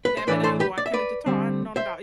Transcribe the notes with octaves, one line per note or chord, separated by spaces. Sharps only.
B4
C5
A2 E3 A3 D4 B4 D5
A4 C5
G4 B4
D5
E5
B4 D5
D3 G3 C4
C5 E5